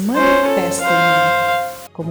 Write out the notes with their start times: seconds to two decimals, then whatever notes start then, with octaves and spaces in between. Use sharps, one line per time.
0.14 C#4 C5
0.47 A4
0.80 C5 F5